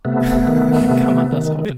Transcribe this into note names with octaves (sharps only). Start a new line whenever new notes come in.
C3 A3 B3
D#3
C3
D#3